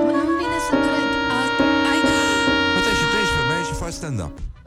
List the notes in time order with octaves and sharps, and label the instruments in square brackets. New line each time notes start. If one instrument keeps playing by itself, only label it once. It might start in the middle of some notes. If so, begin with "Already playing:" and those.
Already playing: [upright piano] D4 E4
[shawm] C#5
C#5
B4
[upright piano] C#4 D#4 [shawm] A#4
[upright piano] C#4 D#4
C#4 D#4
C#4 D#4